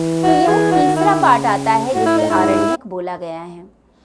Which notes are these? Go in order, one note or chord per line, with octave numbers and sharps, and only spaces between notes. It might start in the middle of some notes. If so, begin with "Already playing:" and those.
Already playing: E3
F#4
E3 G#4
F#4
D#3
E4
C#3
A2 F#4
E4
D#4
G#2 E4